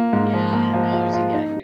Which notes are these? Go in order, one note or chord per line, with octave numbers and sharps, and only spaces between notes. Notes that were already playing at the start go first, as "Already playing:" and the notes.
Already playing: A#3 F4
G#2
F3
A#3
F3
F4
F4
D#4